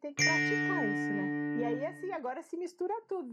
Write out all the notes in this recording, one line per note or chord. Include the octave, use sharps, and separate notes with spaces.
D3 A#6 C7 D7